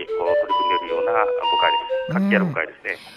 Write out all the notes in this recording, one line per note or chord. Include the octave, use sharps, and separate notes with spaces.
A4
D5
B5
B4
A#5
C5